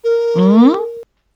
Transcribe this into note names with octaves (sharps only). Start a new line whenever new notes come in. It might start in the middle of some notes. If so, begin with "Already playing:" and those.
A#4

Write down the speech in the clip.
Mm.